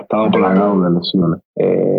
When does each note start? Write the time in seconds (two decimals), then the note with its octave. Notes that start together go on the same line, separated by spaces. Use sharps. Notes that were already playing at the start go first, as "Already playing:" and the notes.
0.24 F#3
0.35 A#4
0.45 A#3
0.56 G#4